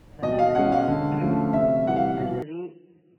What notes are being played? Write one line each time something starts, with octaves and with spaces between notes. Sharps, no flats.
B2 D#5
F5
G#3 C#4 F#5
F5
D3
F3 A3 C#4
C3 E5
E3 G3 F#5
F5
B2